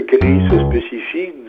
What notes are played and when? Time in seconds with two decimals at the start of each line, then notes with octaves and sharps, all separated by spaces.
0.21 F#2
0.50 C#2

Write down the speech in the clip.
charisme spécifique